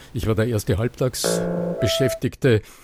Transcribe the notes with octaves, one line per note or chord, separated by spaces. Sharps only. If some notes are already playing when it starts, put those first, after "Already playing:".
A1 F3
E5